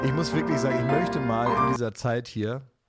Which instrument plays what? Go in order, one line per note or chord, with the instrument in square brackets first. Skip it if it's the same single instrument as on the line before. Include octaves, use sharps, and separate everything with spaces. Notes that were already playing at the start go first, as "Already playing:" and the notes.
Already playing: [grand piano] C2 A#2 G3 C5 C6
C2 A#2 G3
E4 E5
E4 E5
C2 A#2 G3 A#3 F4 F5
C2 A#2 G3 A#3 C6
D6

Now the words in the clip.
Ich muss wirklich sagen, ich möchte mal in dieser Zeit hier